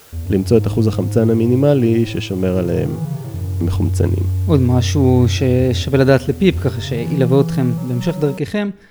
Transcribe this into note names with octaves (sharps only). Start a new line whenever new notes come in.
E2
F#2
F#2
G#2
G#2
G#2
A2
A2
G#2
A2
A2
A2
C3
C#3
D#3
E3
C#3
C3
A2
F#2
F#2
A2
F#2
E2
F#2
E2
E2
F#2
C3
C#3
E3
F#3
F#3